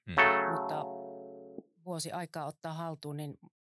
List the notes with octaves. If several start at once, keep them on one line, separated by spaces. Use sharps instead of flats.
C#3 F#3 A3 A4